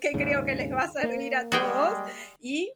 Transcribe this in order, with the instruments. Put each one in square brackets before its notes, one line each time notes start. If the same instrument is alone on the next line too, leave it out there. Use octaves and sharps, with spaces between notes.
[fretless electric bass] D#2 G#2 C#3
A#3
[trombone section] G3 G#3 [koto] F#4 G#4 G5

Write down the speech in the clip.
que creo que les va a servir a todos. Y